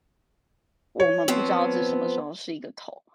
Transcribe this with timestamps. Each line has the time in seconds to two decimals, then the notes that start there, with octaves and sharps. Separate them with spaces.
1.00 C#5
1.28 F3 B3 C4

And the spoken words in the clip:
我们不知道这什么时候是一个头。